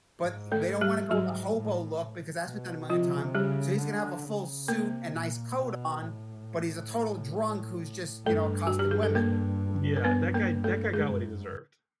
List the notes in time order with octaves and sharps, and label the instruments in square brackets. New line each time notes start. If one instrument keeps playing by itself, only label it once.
[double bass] G#2
[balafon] A3 A4
G3 G4
[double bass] G#2 [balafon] F#3 F#4
[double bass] A2
B2
[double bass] C3 [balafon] F3 F4
[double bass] C#3 [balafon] G3 G4
[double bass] D3
C#3
[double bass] C3 [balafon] A#3 A#4
[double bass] A#2
B2
A2
[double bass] G2 [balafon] A3 A4
[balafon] F#4
G4
G#4
A4
A#3 A#4
A#4
B3 B4
A#3 A#4
A3 A4
[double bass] F#2 [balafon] G#3 G#4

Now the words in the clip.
but they don't want to go with a hobo look because that's been done a million times. So he's gonna have a full suit and nice coat on, but he's a total drunk who's just you know accosting women. Yeah, that guy that guy got what he deserved.